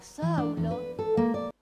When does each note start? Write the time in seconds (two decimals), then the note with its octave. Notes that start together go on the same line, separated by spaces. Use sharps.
0.22 E3
0.38 D4
0.57 E2
0.71 B4
0.99 A4
1.17 A#3
1.34 D5